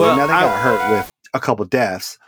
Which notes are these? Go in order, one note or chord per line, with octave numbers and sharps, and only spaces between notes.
A#4 C#6
B4 F5
C5
F#5